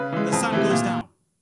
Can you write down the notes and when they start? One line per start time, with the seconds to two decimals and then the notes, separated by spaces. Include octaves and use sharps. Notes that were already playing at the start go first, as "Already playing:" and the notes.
Already playing: C#3 B4
0.12 E3 G#3
0.32 F2
0.52 C3 E3 A3
0.70 A#2